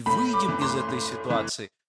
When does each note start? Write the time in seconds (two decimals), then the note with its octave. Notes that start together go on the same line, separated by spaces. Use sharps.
0.06 A2 B5
0.34 D6
0.48 E3
0.62 C6
0.89 A2
1.30 E3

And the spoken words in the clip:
выйдем из этой ситуации,